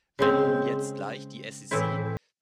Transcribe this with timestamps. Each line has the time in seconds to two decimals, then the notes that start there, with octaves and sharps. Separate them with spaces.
0.19 C#3 G#3 C4
1.71 A2 E3 C4 E4